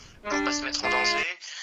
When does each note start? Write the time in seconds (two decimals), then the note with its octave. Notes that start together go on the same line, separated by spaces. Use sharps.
0.25 G#3
0.31 G3 D4
0.83 G#3 F4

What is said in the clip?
pour pas se mettre en danger,